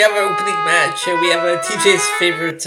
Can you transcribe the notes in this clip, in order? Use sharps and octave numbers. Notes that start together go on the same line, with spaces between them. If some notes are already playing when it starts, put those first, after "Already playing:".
G#4
B4
B4
C#5
E5
F#4
E4
F#4
G#4
A4
A4